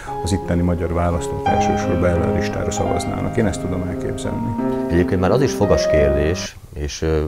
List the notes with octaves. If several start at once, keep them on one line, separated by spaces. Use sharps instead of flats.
C#3 G#5
F3
C#4
C#3
G#2 G5
C4
G#2
G#2
G5
C3 F5
D#3
C3
C3
A#3
C3
F2
G3
F3 D#5
C#5
D#5
G2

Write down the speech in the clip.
az itteni magyar választók elsősorban erre a listára szavaznának. Én ezt tudom elképzelni. Egyébként már az is fogas kérdés, és